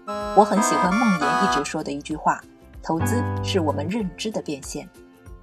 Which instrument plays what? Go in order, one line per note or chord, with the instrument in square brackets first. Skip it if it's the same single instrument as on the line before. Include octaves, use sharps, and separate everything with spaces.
[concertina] G#3 E6
B3 D#4 E4 C5
D5 F5 C#6 D6
B3 F#4 E5 G#5 D#6 F#6
[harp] G2 B3 G#5